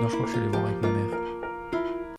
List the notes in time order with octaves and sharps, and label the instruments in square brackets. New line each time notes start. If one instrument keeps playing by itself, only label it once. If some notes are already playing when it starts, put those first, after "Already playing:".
Already playing: [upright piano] A#3
[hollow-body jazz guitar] E4
[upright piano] A#3
[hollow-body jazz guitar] F4
[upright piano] F3 [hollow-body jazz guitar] G4
[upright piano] A#3 [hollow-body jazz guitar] F4
[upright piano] A#4
A#4
[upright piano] E4 [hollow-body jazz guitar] F4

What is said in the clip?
Non, je crois que je suis allé voir avec ma mère.